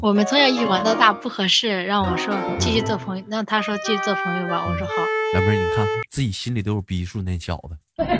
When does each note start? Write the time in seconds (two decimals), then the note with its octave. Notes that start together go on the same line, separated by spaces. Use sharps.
0.15 C#5 D#5 F#5
0.36 E4 G#4 G#5
0.55 C#5 D5 F5 C6 C#6
0.85 C#4 D#4 F4 A#4 D6
2.04 C4 D#4 F#4 C5 A#5 D#6 F6
2.31 D4 F4 A4 A#4
2.48 C3 F3 G3 A#3
2.60 A#1 F4 A5
2.75 G#1 A#2 A4 B5
3.57 D#5
3.85 G4
4.48 D5
4.89 A4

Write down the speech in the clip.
我们从小一起玩到大，不合适，让我说继续做朋友。让他说继续做朋友吧。我说好。老妹儿，你看看自己心里都有逼数，那小子